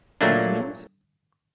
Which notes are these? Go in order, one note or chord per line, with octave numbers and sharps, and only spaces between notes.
A#2 F#3 A3 A#3 D4